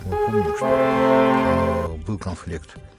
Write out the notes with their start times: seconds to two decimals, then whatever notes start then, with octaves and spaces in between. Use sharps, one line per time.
0.12 G#4
0.61 C3 A3 C5